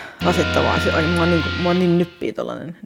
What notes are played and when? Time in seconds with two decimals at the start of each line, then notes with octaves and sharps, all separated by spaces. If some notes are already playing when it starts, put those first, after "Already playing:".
0.21 F2 F3 B3 D#4 F4 G#4 F#5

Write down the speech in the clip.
rasittavaa. Siis oikein, mua, niin, mua niin nyppii tollanen.